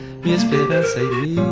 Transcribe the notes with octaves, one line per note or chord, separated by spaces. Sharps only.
G3
A#3
G4
C5
A#4
G4
F#4